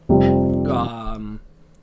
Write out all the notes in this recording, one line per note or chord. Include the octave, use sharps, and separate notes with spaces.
F1 F2 C3 G3 C4